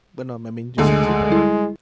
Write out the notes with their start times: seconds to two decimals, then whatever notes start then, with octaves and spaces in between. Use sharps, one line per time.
0.78 D2 D3 G#3
1.30 G3 E4